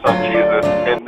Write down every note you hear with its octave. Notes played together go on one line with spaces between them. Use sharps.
D3 F#3 A3 F4 C#5
D5
D3 F#3 A3 F4 D5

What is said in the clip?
son Jesus, and